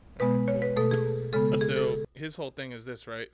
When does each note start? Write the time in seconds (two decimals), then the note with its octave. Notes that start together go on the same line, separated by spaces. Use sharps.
0.20 B2 G#3 B3 B4
0.48 C#5
0.62 B4
0.76 B2 A3 A4
0.91 G#4
1.33 C#3 G#3 B3 A4
1.61 G#4
1.76 A4